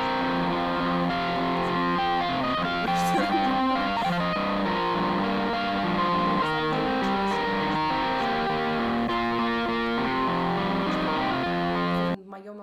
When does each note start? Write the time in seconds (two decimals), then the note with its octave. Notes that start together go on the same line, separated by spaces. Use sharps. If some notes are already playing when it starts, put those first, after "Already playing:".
Already playing: C4 A#4
0.21 F2
0.50 F3
0.80 F2
1.10 C3 F5
1.40 F2
1.68 F3
1.98 F2 G5
2.21 F5
2.28 C3
2.43 D#5
2.57 F2
2.65 F5
2.88 F3 G5
3.17 G2 F5
3.32 G5
3.47 C4
3.75 G2 F5
3.97 A#5
4.04 F3 G5
4.12 F5
4.20 D#5
4.36 G2
4.65 F3 A#4
4.94 G2
5.24 A#3
5.53 G2 F5
5.83 F3
5.98 C5
6.12 G2
6.42 D#3 A#4
6.72 C4
7.02 G3
7.31 G2 A#4
7.61 D#3
7.76 A#4
7.90 C4
8.20 A#3 G4
8.49 A#3
8.79 A#2
9.09 A#2 F4
9.39 A#3
9.68 A#3
9.98 C3
10.28 F2
10.57 G3
10.86 F2 D#4
11.08 A#4
11.16 C3 G4
11.31 F4
11.46 F2
11.75 F3